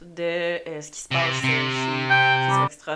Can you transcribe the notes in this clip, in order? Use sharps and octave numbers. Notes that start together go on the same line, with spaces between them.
C3
C3
G5
G3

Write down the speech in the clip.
de euh, ce qui se passe euh, chez Physio Extra,